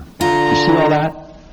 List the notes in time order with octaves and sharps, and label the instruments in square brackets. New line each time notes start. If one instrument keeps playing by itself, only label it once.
[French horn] D3 [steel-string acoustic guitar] F4 [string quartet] A#5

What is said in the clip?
Do you see all that?